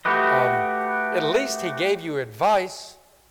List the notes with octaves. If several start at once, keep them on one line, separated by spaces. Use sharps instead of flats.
A3 F#4 G4 B4 D#5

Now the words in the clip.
Um, at least he gave you advice.